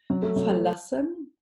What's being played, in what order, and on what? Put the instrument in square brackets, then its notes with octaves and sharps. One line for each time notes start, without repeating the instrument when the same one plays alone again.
[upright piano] F#3
A3
F#3
A3